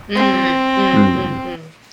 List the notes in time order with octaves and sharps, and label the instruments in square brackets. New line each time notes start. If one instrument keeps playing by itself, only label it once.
[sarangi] C4